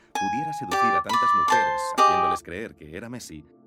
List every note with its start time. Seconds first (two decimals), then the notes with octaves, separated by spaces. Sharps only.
0.15 G#5
0.71 G4 D5
1.09 D5 B5
1.48 C5 A5 C6
1.98 G4 G#4 D#5 D6